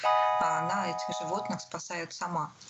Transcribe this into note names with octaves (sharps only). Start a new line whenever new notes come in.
D#5 F#5 G#5 B5 D#6